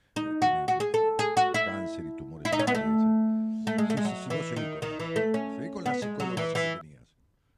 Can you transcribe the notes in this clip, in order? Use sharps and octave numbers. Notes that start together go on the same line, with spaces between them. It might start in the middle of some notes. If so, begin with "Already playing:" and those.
D#4
F#4
F#4
G#4
A4
G#4
F#4
E4
E4
D#4
C#4
B3
A3
A3
G#3
A3
G#3
F#3
E3
D#3
D#3
E3
A3
C#4
B3
G#3
F#3
E3
E3